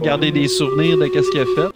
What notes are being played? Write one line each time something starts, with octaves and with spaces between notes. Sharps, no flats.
F4
F#4
G4
F#4
F#4
G4
G4
F#4
G4